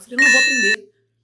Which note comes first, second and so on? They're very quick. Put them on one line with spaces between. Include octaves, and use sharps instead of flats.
A#6 E7 A6